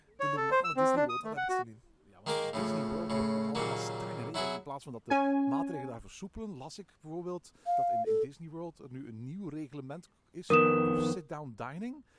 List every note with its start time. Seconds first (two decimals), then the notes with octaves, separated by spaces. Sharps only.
0.20 C#5
0.37 A4
0.52 C5
0.64 E6
0.76 C4
0.96 D4
1.09 D#6
1.24 A3
1.37 F#5
1.49 F#4
2.26 D#3 G#3 A#3 A#4 D6
2.53 A2 C#3 F3
3.10 A2 C#3
3.55 D#2 A#2 C#3 F#3 A#3
4.34 F#3 E4 F#4 G#4
5.10 C#4 G#5
7.66 F5
8.06 A4
10.50 F2 D#3 B3 A#4 D#6 E7